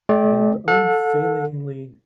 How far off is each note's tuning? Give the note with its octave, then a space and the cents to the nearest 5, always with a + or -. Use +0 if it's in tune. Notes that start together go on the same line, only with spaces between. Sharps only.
A3 -45 D5 +0 G5 +0
A4 +0 F#5 -40